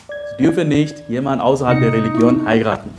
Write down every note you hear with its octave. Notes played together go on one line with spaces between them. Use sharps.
D5 G#6
C3 D#4 A#6 C#7
E4 C#6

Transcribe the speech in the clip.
Sie dürfen nicht jemanden außerhalb der Religion heiraten.